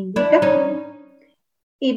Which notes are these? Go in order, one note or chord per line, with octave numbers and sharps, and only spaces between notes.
D4 E4
C#4 D#4